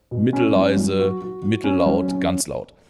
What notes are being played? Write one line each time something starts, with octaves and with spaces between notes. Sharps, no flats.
B2
C#4
F#3
F#3
F#4
F#4
F#4
C#4
F#3
C#4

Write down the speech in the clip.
mittelleise, mittellaut, ganz laut.